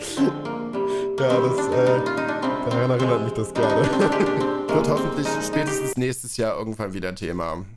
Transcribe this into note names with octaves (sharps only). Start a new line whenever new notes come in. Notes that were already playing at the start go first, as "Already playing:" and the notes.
Already playing: D4
D3 F3 G#3 C4
A#3
C3 G3
A#3
C3 D#3 G3 C4
D4
D#4
A#2 G3 D#4
F4
D#4
D4
C3 G3 C4
C4
C3 F3 G#3 C4
A#2 G3 D#4
D4
D#4
D4
C4
D4
A#2 G#3 G4
D4
C4
C3 D#3 G#3 A#3
C4
A#2 F3 G#3 D#4
D#4
G4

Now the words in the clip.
ja, das, äh, daran erinnert mich das gerade. Wird hoffentlich spätestens nächstes Jahr irgendwann wieder Thema.